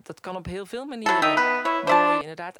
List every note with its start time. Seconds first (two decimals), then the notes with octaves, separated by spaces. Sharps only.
1.06 F#3 E4 A4
1.22 D#3 D#4 E5 G5
1.37 B3 B4
1.65 E4 C#5
1.87 D4 C5 E5 A5